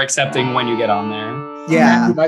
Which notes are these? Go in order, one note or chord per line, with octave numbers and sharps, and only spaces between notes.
D2
D4 A4 A#5
F3 A#3